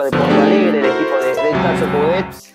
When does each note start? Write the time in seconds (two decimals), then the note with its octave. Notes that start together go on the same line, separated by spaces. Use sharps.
0.12 G2 D3 F3 B3
0.30 A3 D4 D#4 G4 G#4
0.81 E4 F#4 A4 A#4 C5
1.37 E5 B5
1.52 C#2 F#2 C3 F#3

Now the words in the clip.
de Porto Alegre, el equipo de, de Chacho Coudet